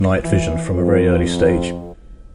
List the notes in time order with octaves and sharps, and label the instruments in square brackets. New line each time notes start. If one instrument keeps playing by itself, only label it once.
[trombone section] E3
F2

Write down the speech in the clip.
night vision from a very early stage.